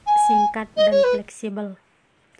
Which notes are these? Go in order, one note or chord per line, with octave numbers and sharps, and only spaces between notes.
G#5
D#5
C#5
B4